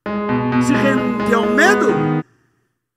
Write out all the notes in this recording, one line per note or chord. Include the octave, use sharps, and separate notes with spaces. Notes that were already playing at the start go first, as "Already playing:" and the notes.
G#3
B2
B2
G#3
G#3
G#3
G#3
B3
D#3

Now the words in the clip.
Se rende ao medo?